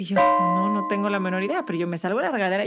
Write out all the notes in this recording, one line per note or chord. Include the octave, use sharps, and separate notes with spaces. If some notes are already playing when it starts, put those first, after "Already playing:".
D#4 C#5 F5 B5 C6 B6